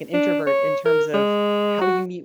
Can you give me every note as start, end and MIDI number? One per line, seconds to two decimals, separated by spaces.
0.14 0.39 62
0.47 0.78 73
0.86 1.04 70
1.14 1.80 56
1.81 2.00 66